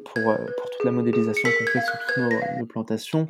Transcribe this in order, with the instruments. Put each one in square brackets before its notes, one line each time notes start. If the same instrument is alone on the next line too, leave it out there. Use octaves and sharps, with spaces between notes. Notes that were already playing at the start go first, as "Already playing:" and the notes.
Already playing: [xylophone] G#4
B4 G#6
B4
G#4
G#4
C#7
A#4 B6
G#6
F5
F#6
B4 G#6
A#6
F5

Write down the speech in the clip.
pour, euh, pour toute la modélisation qu'on fait sur toutes nos, nos, plantations.